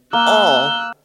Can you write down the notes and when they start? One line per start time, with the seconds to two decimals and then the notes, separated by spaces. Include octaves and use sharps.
0.13 A#3 E6 F#6 G7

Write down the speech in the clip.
all